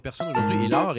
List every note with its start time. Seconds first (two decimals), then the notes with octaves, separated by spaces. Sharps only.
0.20 E5
0.35 G#2 A#4 A5
0.72 D#4 F4 B4 C5 E5 G#5